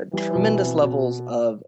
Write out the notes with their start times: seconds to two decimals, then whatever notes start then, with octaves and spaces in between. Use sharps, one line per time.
0.12 E3 G3
0.35 B2
0.60 C4
0.82 B2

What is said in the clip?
tremendous levels of